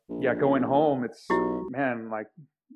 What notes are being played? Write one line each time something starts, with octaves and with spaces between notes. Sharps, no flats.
A#1
B1 E4 F#4 G4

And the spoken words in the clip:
yeah, going home, it's man, like